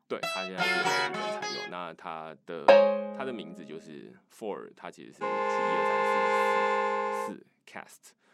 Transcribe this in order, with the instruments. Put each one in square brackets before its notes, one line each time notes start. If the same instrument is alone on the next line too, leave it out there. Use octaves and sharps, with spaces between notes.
[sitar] E5
F#3 F4 A4
C#3 F#4 A#4
G#3
G#4
[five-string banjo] G#3 C5 C#5 G#5 A#5
[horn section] G#3 A#4 C5 A5